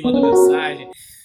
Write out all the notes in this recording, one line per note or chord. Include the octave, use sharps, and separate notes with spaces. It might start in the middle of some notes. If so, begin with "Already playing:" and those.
B3
C#4
A#4
F#4